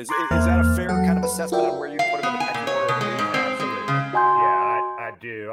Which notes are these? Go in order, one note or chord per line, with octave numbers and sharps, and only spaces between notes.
A#5 C6 D6 F#6 G#6
E2 A#3 C5 E5 F6 A6
F#3 A4 F#5
B4
F4 F#4 A#4 D5 E5 G5
F5
B3
G#5
A#2
C#5
B2
G#3
G#2
C4
G#3
C#3
F#4 D#5 G#5 C6 G6